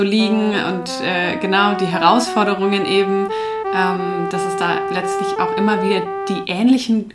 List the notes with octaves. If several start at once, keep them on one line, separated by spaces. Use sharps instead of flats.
G3
B3
C4
D#4
F#4
E4
F#4
G4
A4
G4
G4
G4
G4
G4
A4
G4